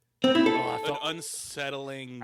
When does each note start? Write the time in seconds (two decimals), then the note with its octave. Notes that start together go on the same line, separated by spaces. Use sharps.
0.24 C4
0.35 E4
0.46 A4